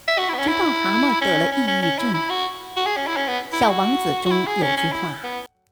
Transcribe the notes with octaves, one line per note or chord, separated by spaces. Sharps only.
E5
F#4
E4
B3
C#4
E4
C#4
C#4
C#4
C#4
E4
E4
F#4
F#4
G#4
C#4
E4
C#4
B3
E4
F#4
F#4
E4
G#4
C#4
C#4
E4
B3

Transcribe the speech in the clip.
直到蛤蟆得了抑郁症。小王子中有句话